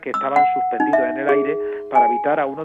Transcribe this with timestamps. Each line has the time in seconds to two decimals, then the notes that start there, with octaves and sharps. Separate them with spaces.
0.14 E6
0.36 F#5
0.80 D#4
0.93 E5
1.29 G#4
1.95 G#5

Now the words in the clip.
que estaban suspendidos en el aire para evitar a uno